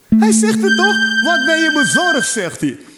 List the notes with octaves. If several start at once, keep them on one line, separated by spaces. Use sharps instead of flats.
A3
G6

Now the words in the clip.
Hij zegt het toch? Wat ben je bezorgd, zegt hij.